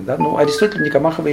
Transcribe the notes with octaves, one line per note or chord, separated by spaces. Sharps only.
A5
A4
G6
G#6